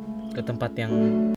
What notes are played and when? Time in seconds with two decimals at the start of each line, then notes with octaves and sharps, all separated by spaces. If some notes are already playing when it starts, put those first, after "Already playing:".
Already playing: C#2 A3
0.88 A2 F#3 A3 D4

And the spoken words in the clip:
Ke tempat yang